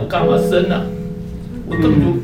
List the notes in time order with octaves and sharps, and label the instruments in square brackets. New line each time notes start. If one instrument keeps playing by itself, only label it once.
[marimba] F3 G#3 G#4 B4
D2 A2 A#6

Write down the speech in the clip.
我干嘛生呢？我根本就